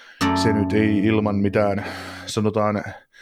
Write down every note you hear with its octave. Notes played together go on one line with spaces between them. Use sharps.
F#2 A3 A4 D5 A#5